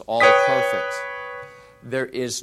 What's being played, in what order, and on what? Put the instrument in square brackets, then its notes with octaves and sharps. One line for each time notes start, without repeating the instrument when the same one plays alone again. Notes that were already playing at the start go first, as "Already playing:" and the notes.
[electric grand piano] B4 C#5 G5 D#6 B6